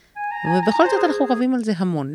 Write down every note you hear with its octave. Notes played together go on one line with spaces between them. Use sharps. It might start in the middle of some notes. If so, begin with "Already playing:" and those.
G#5
A#5
G#5
A#5
A#5
C5
G#4
G#4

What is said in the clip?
ובכל זאת אנחנו רבים על זה המון.